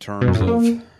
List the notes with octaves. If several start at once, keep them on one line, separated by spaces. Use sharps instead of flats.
B2
F#2
A2
F#2
A#3